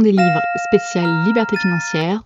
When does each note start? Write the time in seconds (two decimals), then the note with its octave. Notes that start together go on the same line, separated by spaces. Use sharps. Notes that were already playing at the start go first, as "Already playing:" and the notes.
0.18 F5 F6 A#6 E7
1.02 A#5 F6
1.54 A6 D#7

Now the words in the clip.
des livres spéciaux liberté financière,